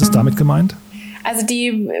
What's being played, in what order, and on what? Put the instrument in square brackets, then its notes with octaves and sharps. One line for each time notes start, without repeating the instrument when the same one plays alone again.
[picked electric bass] G#3